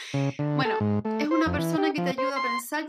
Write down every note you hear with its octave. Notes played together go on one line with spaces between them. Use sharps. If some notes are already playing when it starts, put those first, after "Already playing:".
C#3
D3
A4
G#2
A3
C5
F2
E3
G4
F3
C5
C6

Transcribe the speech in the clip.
bueno, es una persona que te ayuda a pensar